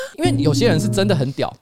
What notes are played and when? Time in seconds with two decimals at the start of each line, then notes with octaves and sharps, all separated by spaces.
0.25 A#2 C#4
0.39 A#2 D4
0.53 C#4
0.62 A#2 G#3
0.79 A#2
0.98 A#2